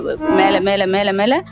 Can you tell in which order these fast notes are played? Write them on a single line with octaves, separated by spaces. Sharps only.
D#4 E4 C#4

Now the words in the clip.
மேல மேல மேல மேல